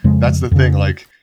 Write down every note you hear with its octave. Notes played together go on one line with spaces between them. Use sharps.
F2 C#3 G#3
F2 C#3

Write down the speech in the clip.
that's the thing like